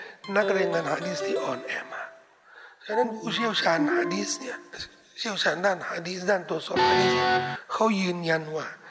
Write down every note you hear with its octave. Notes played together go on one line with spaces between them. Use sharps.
C6
G3
C#4
D#5
D4
G4
E4
A5
A3
E3
C#6
G6
E5
D4
F4
C6
F#4 A5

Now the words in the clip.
นักรายงานฮะดีสที่อ่อนแอมากฉะนั้นผู้เชี่ยวชาญฮะดีสเนี่ยเชี่ยวชาญด้านฮะดีสด้านตรวจสอบฮะดีสเนี่ยเขายืนยันว่า